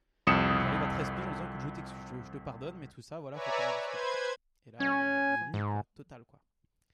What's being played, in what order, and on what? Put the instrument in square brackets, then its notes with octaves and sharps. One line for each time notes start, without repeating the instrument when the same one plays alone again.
[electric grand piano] C2 F2 D#6 C#7 E7
[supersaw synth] B4 C#5 D5 E5 G#5 A#5
B4 C5 G#6
[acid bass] C#4 [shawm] G#5
[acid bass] G#2